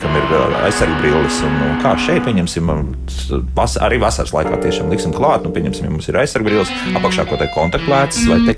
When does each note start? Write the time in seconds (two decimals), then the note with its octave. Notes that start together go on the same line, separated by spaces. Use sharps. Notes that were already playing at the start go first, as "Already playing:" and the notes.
0.01 F#2 E3 F4
0.51 B3 C#4 G#4
2.67 C2 F3
4.44 F#3 D4 G4 A4 A#4 F5
6.48 C4
6.67 B3
6.86 F#3
7.27 F5
7.78 E3
8.16 A#3